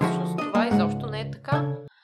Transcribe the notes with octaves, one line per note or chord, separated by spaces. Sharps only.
D3 F3 G#3 E4 F#4
D4 D#5
G3 A#3
C#2 G#2 G#3 F#5
C#3 D4 A4 G#6